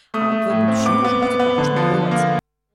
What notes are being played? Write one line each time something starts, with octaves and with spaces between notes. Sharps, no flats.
A3 D#6
A3
A2
C4
B3 D6
B3
B3
B3
D3
F3
D3
A#3